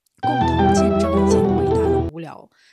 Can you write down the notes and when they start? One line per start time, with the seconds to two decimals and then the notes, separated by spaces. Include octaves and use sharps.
0.23 B2 G5
0.41 E2 A5
0.59 G3 G5
0.77 E2 E5
0.91 E2 E5
1.04 C#5
1.13 G3 B4
1.31 B2 A4
1.45 E2 F#4
1.58 G4
1.67 E2 A4
1.84 B2 G4